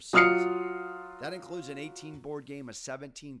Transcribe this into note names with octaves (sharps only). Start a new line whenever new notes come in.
F#3 F4 D#6 F6 C7 C#7